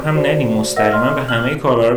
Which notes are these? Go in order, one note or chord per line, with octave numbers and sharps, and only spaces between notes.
F#4 C5 D5
A#4 D#5 E5 F#5 E6 A#6
D#5 C6 F6
F6 F#7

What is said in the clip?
هم ندیم مستقیما به همه کاربرا